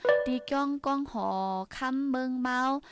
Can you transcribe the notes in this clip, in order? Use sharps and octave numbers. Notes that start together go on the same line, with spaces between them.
B4 D5